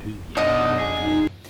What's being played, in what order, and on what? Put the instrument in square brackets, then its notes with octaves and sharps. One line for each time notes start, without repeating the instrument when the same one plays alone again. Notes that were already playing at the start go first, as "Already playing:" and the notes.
[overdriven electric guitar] B2 D#4 [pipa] D3 D#5
[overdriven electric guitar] G#4
[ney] D#4